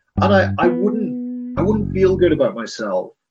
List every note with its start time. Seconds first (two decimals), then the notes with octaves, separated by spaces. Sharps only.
0.17 G2
0.63 B3
1.57 F#1